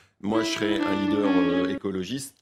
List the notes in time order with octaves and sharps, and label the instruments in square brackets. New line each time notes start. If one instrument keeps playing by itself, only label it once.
[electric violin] E4
D4
C#4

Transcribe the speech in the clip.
Moi, je serais un leader euh, écologiste.